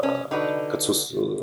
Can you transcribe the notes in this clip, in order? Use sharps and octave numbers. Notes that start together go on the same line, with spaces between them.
C#4
D3 D#4 F#4 B4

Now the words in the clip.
kad su